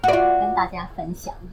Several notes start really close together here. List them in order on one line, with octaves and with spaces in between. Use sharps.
F#4 D5 F4